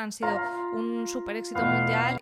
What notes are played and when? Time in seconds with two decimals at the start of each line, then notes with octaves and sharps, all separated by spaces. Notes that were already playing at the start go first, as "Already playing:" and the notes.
0.22 F4 F5 A#5
1.55 E2 B2 B3 F5